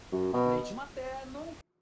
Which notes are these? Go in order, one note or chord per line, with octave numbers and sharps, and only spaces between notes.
F#2
B2